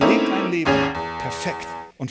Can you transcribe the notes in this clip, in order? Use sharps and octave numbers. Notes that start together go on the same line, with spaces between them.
A3 A#3 C4 C#4 D#4 E4
G#1 D#2 C#4 G#4
E2